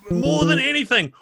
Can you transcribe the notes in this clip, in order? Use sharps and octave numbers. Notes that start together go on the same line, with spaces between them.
F3
E3
E3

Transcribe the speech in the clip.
more than anything.